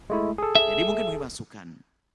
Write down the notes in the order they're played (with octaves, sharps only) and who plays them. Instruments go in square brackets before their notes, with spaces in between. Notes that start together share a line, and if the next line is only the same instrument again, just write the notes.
[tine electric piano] G#3 A3 E4
G#4 A4
[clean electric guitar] E5